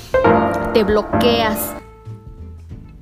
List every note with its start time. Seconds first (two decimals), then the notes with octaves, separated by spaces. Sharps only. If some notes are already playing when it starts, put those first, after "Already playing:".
0.14 C5
0.24 A1 G2 F3 A#4
1.12 A1 G2 F3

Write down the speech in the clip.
te bloqueas.